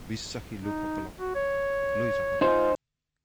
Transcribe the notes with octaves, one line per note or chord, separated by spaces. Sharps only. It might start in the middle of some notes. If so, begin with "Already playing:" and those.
D#4
F#4
C#5
D#4 F4 C5